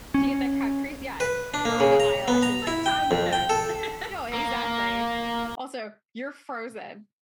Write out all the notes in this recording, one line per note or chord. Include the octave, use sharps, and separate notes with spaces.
C#4
B4
D4
A#3
C#3
A#5
B3
A#5
E4
G5
F2
G5
A4
A#3